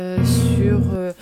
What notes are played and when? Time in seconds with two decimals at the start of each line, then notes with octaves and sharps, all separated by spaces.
0.17 F2 B2 A#3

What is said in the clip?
sur